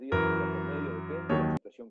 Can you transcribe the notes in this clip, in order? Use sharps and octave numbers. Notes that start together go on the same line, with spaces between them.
F#2 E3 A#4
D#2 D#3 F#3 C#5